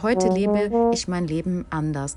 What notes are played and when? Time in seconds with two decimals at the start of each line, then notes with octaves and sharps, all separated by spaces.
0.15 F#3
0.43 G#3
0.71 A#3